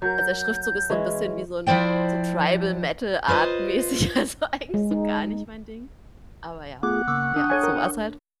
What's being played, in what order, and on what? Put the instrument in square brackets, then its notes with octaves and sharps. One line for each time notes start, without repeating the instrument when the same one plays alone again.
[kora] F#3 A#4 [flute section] G6
[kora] E3 G#3 C#4
[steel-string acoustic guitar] F3 E4 C5 D5 G5
F4 B4 C5 D#5
[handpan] G#3
D#4
[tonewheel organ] A3 F4 G#4 [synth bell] B3 D6 [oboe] F#5
[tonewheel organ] C#3 A#3 C#6 [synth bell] D6 E6
[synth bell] D4 [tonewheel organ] G5 C#6 D#6
[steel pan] A4 C#5 G#5
A#4